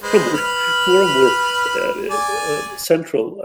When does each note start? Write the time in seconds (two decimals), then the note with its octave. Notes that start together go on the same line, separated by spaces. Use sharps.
0.03 G#3 B4 C5
0.34 B4 B5 F6
2.11 D5 G#5